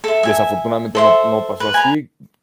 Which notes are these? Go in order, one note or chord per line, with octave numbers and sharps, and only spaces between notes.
A4 E5
E5 G#5
A4 C5 E5
B4
G#5 A#5